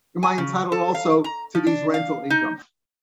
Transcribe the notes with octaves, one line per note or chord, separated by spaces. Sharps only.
G#5
C#3
A4
F5
A#5
F3
D4
F5
D#4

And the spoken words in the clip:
am I entitled also to these rental income?